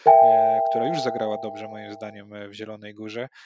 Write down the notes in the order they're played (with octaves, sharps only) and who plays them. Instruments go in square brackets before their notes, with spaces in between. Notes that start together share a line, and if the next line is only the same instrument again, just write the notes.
[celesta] A#4 E5 G5 G#5